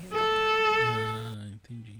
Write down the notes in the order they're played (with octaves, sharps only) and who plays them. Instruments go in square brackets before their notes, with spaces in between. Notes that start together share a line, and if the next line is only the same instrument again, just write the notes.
[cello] A4